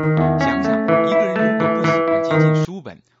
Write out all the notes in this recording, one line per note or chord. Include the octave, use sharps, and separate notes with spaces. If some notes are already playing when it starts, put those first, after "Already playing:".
Already playing: D#3
E2
C#4
A3
E3
E4
A3
E3
E3
E4
D#3